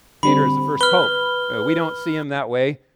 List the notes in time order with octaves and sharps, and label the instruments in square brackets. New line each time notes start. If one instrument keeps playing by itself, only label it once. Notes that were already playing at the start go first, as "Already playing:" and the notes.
[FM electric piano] D3 G3 C4 [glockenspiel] B5
[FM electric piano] B4 [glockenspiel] F6 G7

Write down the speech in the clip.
Peter as the first pope. Uh, we don't see him that way.